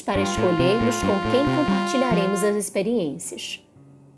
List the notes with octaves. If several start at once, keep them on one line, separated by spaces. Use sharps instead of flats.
G2 F4
A2
C3
A2
G2
A2
C3
G3
F3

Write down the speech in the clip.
para escolhermos com quem compartilharemos as experiências.